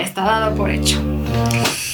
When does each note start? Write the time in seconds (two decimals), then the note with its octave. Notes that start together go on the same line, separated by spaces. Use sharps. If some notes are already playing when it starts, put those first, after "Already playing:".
0.22 D2
1.28 A#2